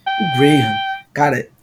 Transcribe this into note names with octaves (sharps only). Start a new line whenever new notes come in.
G5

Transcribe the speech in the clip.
o Graham, cara,